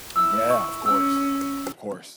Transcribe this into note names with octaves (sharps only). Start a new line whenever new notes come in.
E4 E6
C#6
C#4 E6